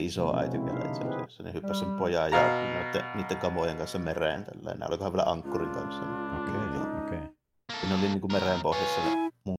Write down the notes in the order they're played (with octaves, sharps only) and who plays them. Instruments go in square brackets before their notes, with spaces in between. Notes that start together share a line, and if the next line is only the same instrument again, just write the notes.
[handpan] C3 F3 G#3 A#3 B3
B2 F3 C#4
C3 G#3 C4 E4
C3 D4 D#4 F5
D3
B3 C4 E4 G#4 B4
[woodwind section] G3
[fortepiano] B2 F5 A#5
[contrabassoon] C#2 [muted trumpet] D4 [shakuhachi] F4
[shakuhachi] D#4
[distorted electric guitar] A#3 A4
D#2 A#4
[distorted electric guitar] F4 C#5 [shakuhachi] B4 [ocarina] G#5
[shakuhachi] E4